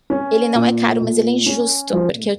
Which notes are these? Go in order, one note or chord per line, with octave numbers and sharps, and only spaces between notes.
C#4
A#2
A#2
C#4
F3